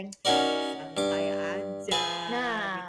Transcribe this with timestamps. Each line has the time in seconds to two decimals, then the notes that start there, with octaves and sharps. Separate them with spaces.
0.25 C#4 D#4 F#4 A#4 D5
0.97 G2 D6
1.91 G#4 B4 E5